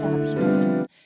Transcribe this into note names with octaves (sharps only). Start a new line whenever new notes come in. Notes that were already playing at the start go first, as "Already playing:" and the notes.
Already playing: D3 A3 E4
C3 G3 B3 D4 F4